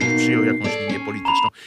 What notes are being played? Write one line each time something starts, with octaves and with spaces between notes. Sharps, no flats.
B2 A#3 D#4 C7
A4 C#5 D5
C#4
A#5 B5